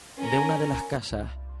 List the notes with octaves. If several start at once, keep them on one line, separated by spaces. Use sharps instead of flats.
C#4 A#4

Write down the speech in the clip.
de una de las casas